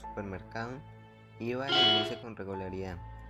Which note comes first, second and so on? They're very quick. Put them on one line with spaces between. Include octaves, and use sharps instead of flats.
F4 F#5 E5 G#4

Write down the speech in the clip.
supermercado, iba a la iglesia con regularidad.